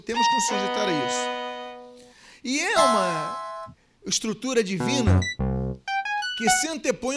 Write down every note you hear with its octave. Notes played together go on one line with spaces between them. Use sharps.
A#5
B3 D#5
E5 F#5 G#5 A5 C6
B2
F#2
B6
C2
G5
G#5
F#6
F#5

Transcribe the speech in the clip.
temos que nos sujeitar a isso. E é uma estrutura divina que se antepõe